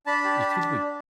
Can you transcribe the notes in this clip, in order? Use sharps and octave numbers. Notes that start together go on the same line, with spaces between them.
D4 A5 B5
G4
D4